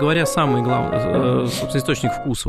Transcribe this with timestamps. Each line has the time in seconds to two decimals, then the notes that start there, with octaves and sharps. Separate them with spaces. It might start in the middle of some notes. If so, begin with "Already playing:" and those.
Already playing: C#4 G#4 C5
0.24 C#5
0.47 G#4
0.69 F5
0.92 D#5
1.14 C3 G3 C4 C#5
1.58 D#5
2.04 F5